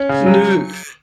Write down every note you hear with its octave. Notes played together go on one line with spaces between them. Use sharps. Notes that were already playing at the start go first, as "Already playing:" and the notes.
Already playing: C#4
C#3
F#3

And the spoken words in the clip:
nu...